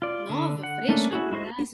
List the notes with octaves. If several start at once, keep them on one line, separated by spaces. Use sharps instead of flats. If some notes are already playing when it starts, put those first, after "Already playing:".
F4 D5
D3
F#5
A3 A#3 C#4 D4 A4
E4 F#4 G#4
G#3 E4 F#4 C5 D#5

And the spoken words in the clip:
nova, fresca, que traz.